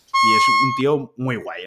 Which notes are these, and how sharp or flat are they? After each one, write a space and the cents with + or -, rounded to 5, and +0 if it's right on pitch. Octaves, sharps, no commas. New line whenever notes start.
C#6 -40